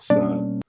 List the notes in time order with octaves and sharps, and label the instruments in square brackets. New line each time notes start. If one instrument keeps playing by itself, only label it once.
[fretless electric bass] B2 G3 A#3 C#4 [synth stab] D4